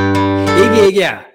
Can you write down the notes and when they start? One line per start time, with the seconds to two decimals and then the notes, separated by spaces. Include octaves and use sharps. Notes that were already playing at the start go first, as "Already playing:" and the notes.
Already playing: G2 G4
0.15 G3
0.47 G3 A4